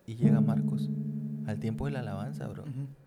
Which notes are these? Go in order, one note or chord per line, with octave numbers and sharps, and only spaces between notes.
D3 G#3 A3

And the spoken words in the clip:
Y llega Marcos. Al tiempo de la alabanza, bro.